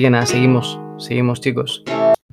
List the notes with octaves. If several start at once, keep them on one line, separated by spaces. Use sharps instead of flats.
G#4
D#3 G#3 F#4
C3 E3 A3 C#4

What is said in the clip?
que nada, seguimos, seguimos chicos.